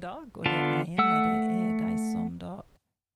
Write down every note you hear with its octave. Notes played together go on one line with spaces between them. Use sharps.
D3 B3 F4 A5
A3 F#5 E6